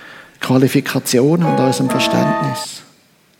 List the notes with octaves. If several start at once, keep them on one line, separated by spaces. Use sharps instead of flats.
B1 B4 C#5 G#5
A3 A#3 E4 D#5 A5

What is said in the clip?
Qualifikationen und unserem Verständnis.